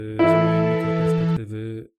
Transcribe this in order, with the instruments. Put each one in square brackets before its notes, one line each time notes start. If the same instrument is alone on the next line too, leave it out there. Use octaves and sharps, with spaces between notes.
[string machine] E3 A4 [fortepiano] E4